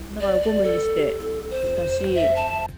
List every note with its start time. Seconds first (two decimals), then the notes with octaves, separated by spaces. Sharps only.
0.20 D5
0.42 D5
0.64 A4
1.50 C5
2.15 E5
2.36 A5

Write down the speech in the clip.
だからゴムにしてたし